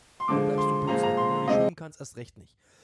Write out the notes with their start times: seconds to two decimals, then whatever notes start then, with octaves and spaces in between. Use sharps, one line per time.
0.20 C6
0.28 D3 F3 G#3 D6
0.58 C6
0.87 A#2 F3 G#3 A#5
1.03 A#5
1.17 C6
1.47 C3 F3 G#3 D#5